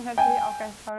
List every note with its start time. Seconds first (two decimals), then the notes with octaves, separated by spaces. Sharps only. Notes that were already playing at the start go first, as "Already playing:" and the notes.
0.18 G5 G#5